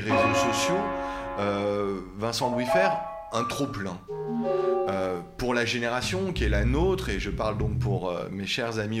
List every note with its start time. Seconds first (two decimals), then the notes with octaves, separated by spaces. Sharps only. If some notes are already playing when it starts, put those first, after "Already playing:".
0.09 F#2 F4 C#5 D#7
2.41 D#5 A5
2.68 E5 G#5 C#6
3.36 D6
4.08 D#3 G#4
4.27 A#3
4.44 F#4 G4 C#5
4.57 F#4 G5
6.02 G#2
6.37 B1
6.66 F3 E4
7.07 F#1 D3
7.30 C3 F#3
7.60 D#2 B2